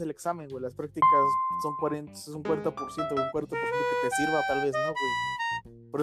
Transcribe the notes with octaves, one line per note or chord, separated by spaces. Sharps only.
C6
G#3
D6
E5
E5
A#4
B4
G5
D#5
B5
A#5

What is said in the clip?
el examen, güey. Las prácticas son 40, es un 40%, un 40% que te sirva, tal vez, ¿no, güey? Pero